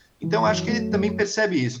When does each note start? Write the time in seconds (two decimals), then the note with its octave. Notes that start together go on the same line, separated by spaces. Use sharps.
0.23 E3
0.46 F#2
0.69 A3
0.92 F#2